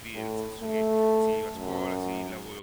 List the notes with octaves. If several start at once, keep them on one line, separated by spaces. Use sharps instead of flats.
A2
A3
F#2